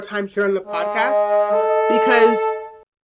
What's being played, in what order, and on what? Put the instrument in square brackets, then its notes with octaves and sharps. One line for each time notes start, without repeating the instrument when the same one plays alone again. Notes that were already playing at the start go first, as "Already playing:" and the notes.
[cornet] G#3 [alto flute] D#5
[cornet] A4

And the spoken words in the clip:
time here on the podcast because